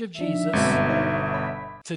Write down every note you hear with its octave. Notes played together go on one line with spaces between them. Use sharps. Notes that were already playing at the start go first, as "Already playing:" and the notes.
F3 D4 D#4 E5
G1 F#2 B2 G#3 C4
D#4 C5 C#5
C#5 B5 B6